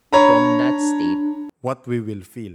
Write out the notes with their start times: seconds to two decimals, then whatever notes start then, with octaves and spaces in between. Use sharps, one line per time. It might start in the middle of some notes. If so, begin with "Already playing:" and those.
0.13 D4 C#5 A#5 B5